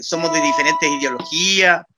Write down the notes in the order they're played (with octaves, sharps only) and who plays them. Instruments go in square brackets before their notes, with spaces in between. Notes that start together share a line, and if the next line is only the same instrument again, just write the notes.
[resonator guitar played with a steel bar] E4 [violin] B5